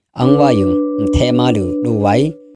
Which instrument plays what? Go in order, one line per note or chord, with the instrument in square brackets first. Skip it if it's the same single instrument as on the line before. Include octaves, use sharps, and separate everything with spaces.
[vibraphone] D4 B4 C#5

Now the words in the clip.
angwa yung the ma lu du wai